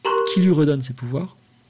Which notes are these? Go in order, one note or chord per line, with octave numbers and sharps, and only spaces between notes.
G4 A#4 A#5 C6 C#6 F#6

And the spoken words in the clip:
qui lui redonne ses pouvoirs.